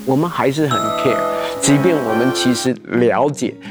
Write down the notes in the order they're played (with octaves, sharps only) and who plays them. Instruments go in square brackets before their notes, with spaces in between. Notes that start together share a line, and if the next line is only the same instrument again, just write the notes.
[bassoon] E3 [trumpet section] D4 D#5 [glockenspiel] E6
[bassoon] C3 [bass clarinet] C#4 [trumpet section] E4 F#4 C5
[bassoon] F2 [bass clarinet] F4 [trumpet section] A4 D5 G5